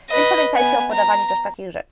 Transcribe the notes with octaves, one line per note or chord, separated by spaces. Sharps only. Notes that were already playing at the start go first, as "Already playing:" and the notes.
B4 D#5
B3 G#5
A#5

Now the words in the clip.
Więc pamiętajcie o podawaniu też takich rzeczy.